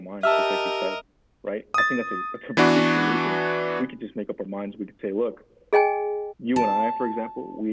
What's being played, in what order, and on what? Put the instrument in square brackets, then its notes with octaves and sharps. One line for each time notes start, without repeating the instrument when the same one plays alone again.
[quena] G4 [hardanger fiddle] A#4 D#5 [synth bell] E5 [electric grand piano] A5 E6 F6
[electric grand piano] D#6 A6
E3 B3 D4 F#4
[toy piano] G#4 D#5 G5 G#5
[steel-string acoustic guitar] A5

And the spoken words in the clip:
minds, just like you said, right? I think that's a that's a big solution. We could just make up our minds. We could say, look, you and I, for example, we